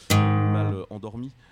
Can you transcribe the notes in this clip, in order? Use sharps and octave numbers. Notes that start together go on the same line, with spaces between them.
G#2 D#3